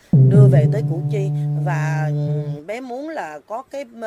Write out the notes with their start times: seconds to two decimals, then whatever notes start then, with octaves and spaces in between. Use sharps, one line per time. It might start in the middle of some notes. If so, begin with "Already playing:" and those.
0.13 C3
0.34 C3
0.55 D3